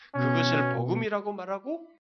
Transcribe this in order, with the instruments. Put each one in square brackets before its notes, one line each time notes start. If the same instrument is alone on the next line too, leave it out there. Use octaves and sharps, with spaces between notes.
[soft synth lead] B2 [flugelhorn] C#4